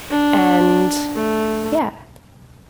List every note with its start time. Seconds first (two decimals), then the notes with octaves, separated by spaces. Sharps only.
0.10 D4
1.15 A3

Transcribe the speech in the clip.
And yeah.